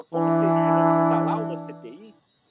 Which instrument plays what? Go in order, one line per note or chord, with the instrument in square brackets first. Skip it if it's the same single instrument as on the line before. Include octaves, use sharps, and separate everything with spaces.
[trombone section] E3 D4